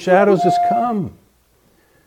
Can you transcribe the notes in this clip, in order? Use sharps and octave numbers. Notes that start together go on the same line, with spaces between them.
F#4
E5
F4
F5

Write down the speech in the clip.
shadows has come.